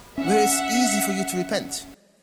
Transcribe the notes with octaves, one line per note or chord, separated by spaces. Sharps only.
C#4 E5 F#5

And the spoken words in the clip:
where it's easy for you to repent.